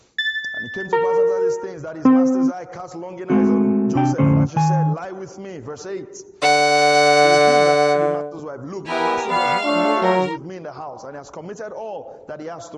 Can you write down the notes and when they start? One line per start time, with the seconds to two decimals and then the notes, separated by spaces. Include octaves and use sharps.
0.18 A6
0.93 A#4
2.05 C4
3.30 G#3 A3 C4 F#4
3.95 C3 D4 G5
4.18 F2 A2 D3 C#4 C5
4.56 D#3 G#5
6.42 D3 F#5
8.88 B3 E4 G4 A#4 G#5
9.28 G3 B3 F5
9.65 A3 D4 F4 C#5
10.02 F#3 A#4